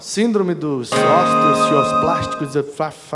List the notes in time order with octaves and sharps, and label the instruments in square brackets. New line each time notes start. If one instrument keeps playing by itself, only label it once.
[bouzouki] D#3 G#3 [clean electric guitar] A#3 C#4 C#5 [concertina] C5 [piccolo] D#6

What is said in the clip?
Síndrome dos osteocioplásticos de